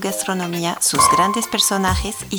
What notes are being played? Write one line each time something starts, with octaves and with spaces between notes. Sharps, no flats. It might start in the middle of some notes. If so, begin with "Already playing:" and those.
C6 C#6